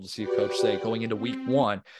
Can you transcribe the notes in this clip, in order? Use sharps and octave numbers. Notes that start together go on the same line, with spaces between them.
F#4 G4 B4 D5 F#5 G5
C4